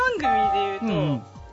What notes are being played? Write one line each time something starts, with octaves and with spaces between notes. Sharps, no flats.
D#5 G5 D#6 E6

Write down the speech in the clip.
番組で言うと、うん